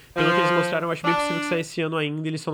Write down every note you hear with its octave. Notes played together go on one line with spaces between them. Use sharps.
F3
D4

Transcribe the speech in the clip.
pelo que eles mostraram, eu acho bem possível que saia esse ano ainda, eles só